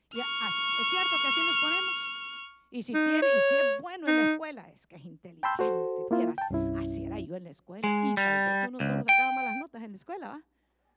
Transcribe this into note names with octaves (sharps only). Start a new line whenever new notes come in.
C#6 F6
D#4
C#5
D#4
G5 A5 B5 C6 E6 G6
F#4 A4 C5
A#3 E4 F4
G5 A5
C2 G2 C#4 E4
G#3
G3
C#2
G5